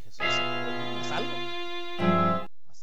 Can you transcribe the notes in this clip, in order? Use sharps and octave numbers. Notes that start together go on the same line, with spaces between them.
B2 F4 G#4 E5 F5
G2 C3 F3 C4 G#4 E5